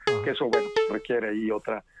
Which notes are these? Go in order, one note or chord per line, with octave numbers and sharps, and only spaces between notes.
G#4
G#4
A4